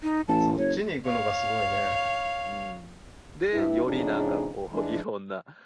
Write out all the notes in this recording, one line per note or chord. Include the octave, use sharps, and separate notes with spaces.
D#4
A1 A5
F#1 C#5
C#5 F5
G2 E4
F2 A2 C#3 D4 D#4 G#4
E3 G#3 D4 G#4